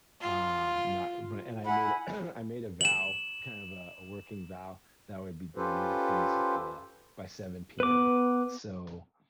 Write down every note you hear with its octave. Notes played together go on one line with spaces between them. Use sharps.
F4
E4 F#5 G#5 B5
E7 F#7
C#4 F4 G4 A4 B4 C5
B3 B4 D6